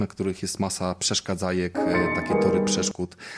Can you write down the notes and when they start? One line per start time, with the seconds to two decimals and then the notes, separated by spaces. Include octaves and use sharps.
1.75 C#4 D#4 G#4
1.92 E1 C6 A6 C#7
2.29 D#3 G3 G#3 A#3 B3 G#4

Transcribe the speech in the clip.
na których jest masa przeszkadzajek, e, takie tory przeszkód,